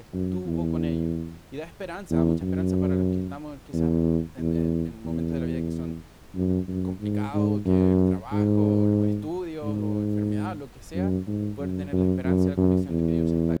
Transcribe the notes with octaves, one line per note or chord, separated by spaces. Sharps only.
F#2
E2
E2
F#2
E2
E2
E2
F#2
F#2
G#2
G#2
F#2
G#2
G#2
F#2
G#2
F#2
F#2
F#2
F#2
E2